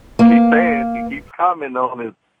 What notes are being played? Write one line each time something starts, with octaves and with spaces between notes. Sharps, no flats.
A#3